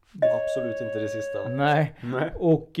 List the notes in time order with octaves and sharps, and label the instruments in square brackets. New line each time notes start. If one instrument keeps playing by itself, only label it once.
[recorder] C#5 [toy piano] D#5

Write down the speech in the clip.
Absolut inte det sista. Nej. Nej. Och